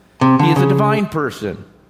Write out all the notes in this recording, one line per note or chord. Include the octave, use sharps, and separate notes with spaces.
C3
D3
C#3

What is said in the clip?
He is a divine person,